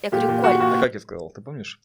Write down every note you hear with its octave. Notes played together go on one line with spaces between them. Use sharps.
A#2 G4
A#2
A#2 F#4
A#2 F#4